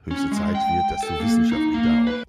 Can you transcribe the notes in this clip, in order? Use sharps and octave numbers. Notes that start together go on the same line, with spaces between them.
C#4
G#3
G5
A4
A#3
D#4
A#3
B4